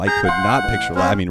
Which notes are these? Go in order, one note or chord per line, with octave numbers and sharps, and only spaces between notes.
G#4 A#5 G6
F5 F#5 C6
A1
C4 C#4 C5 F6